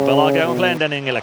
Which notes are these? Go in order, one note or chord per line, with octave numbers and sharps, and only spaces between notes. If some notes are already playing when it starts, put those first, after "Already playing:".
Already playing: C#3
B2